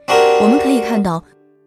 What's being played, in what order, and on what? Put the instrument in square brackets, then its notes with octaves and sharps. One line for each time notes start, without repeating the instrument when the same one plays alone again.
[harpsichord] C4 D4 F#4 G4 A#4